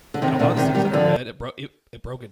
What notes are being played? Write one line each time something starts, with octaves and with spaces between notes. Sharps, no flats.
D3
C3 D#3
A#2 D3
C3 D#3
D#3 G3
D3 F3